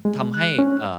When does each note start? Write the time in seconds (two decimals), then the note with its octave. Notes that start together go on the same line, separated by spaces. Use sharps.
0.05 G#3
0.34 F#6
0.59 C#4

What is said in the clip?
ทำให้